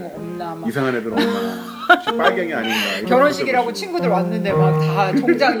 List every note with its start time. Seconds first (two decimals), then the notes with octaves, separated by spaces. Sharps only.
0.13 G#3
1.10 A#3
2.07 A#3
2.55 G#3
3.03 F#3
3.99 F3
4.48 D#3